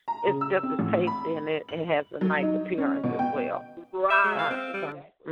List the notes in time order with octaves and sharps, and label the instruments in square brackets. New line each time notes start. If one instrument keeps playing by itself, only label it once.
[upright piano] A#5
C#3
E6
C4
A1
B5
[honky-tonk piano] F#7
F#3
D#4
C#4
B2
G5
[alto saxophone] E5
G#3
F5
C4
G3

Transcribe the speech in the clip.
it's just as tasty, and it, it has a nice appearance as well. Right, Uh, exactly.